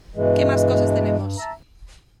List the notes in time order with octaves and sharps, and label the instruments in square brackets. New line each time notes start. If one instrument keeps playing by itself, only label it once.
[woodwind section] G2 [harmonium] B2 E3 G#3
[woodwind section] E5 A5 A#5